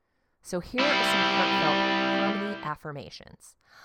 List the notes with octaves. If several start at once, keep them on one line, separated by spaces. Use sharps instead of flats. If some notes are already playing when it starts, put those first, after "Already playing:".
G3 E4